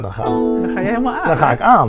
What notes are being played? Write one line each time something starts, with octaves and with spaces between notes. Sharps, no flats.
B3 E4 F#4 A4